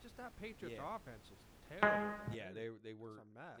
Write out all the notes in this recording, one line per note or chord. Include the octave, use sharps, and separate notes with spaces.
G#3